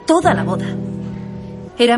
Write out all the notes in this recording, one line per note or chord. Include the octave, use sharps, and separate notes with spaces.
E2 B2 G3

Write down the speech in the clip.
toda la boda. Era